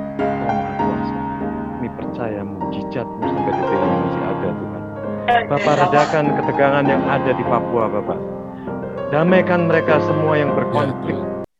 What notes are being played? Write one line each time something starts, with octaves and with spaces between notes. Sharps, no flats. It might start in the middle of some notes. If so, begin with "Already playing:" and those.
Already playing: C#2 C#3 G#3 D#5
C#2 C#3 G#3 F5
G5
D#2 C#3 G#3 A#5
D#2 C#3 G#3
F2 D#3 G3
F2 D#3 G3 A#5
F2 C#3 F3 A#5
G#5
G5
C5
A#4
C#5
F2 C#3 F3 C5
A#4
G#2 D#3 G#3
C#5
G#2 D#3 G#3 C5
D#5
C#5
C#5
C#2 C3 D#3 G#3 D#5
F5
F5
G5
C#2 C3 D#3 G#3 G#5
A#5
G#5
F2 C#3 F3 G#3 G5
C5
C5
F2 C#3 F3 G#3 C5
A#4
F2 C3 G3 C5
F2 C3 G3 A#4
C5
C#5
C5
C#5
G#2 F3 G#3 C5
C5
C#5
C5
G#2 F3 G#3 C5
C5
C5
C2 C3 F3 G#3 C5
C2 C3 F3 G#3 C#5
D#5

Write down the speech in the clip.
Engkau Maha Kuasa. Kami percaya mujizatmu sampai detik ini masih ada Tuhan. Bapak redakan ketegangan yang ada di Papua Bapak. Damaikan mereka semua yang berkonflik.